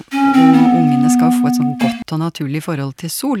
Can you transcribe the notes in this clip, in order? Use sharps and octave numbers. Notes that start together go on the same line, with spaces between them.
C#4
C4
B3
A#3